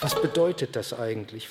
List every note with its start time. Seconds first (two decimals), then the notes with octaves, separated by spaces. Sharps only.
0.02 D#5
0.07 A5
0.12 C#5
0.16 A4